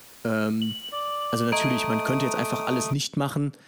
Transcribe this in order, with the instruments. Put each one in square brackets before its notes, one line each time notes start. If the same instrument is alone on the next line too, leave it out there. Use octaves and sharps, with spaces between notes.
[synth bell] F#7
[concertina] D5
[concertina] A3 D#6 [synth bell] D#5 A#5 D7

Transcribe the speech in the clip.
Ähm, also natürlich, man könnte jetzt einfach alles nicht machen.